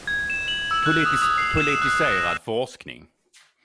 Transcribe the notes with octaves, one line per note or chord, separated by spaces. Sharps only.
G#6
E7
F#7
E6
F#6
D#6
D#6
C7
E7
F#6
A#6